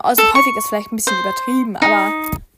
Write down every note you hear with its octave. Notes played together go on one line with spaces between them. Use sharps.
A4
C#6
C5
D#4